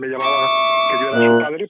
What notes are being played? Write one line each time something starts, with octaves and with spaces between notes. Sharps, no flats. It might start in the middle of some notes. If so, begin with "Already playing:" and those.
E5 C#6 D6
A#2 F#6